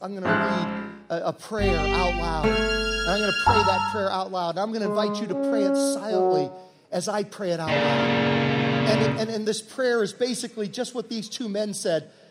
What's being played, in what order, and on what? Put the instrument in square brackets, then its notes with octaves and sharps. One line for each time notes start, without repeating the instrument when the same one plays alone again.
[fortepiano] A1 G#2 F3 G#3 E4 F#6
[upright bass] G1 [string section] G4
[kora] A3 [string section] F6 G#6
[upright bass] G2 [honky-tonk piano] A5 A#5 E6
[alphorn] G#3
C#4
F#3
[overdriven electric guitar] A#2 C#3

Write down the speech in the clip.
I'm going to read a, a prayer out loud. And I'm going to pray that prayer out loud. And I'm going to invite you to pray it silently as I pray it out loud. And, it, and, and this prayer is basically just what these two men said.